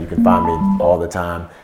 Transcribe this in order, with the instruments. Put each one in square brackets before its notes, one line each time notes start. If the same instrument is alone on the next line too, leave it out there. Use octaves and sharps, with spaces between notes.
[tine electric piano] A#3
B5
A5
G3
C5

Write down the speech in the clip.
You can find me all the time.